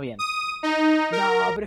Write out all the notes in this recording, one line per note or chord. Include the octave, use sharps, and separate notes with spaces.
D#6
D#4
A#4